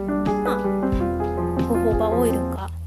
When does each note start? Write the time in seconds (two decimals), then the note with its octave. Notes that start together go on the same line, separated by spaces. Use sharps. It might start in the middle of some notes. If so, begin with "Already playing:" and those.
Already playing: G3
0.08 D4
0.27 G#4
0.45 B4
0.64 G3
0.83 C4
1.00 F4
1.20 G#4
1.37 F3
1.57 C4
1.75 F4
1.93 G#4
2.12 F3
2.30 C4